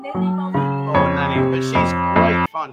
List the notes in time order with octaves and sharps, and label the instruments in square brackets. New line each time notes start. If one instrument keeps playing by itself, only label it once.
[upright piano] F#3
C#3
F2 C#5
C3
F2
F2